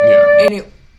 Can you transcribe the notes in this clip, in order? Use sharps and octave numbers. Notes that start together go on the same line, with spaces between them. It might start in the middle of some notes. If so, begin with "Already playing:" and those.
Already playing: D5